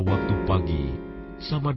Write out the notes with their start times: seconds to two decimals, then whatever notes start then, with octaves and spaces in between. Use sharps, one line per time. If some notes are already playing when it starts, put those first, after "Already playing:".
0.07 E3 G3 G#3 C#4 F4 A#4
0.15 F#3
0.22 F3
0.31 F#3